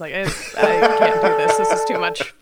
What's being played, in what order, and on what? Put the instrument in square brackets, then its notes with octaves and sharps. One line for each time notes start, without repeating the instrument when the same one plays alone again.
[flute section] A4 D5 G#5 A5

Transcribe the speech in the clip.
like, eh, I can't do this. This is too much